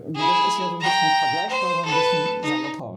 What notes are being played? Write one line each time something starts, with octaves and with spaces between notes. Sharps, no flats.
E4 G#4
G5 A#5
C5
A4 B4
D#4